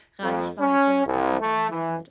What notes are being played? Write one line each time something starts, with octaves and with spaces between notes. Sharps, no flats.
F2
C#4
C2
A3
E3